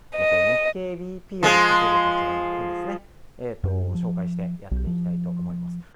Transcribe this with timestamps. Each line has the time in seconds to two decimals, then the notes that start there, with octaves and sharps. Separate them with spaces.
0.16 D#5
1.43 F3 G#3
3.64 F#2
3.95 F3
4.71 B1
4.87 F3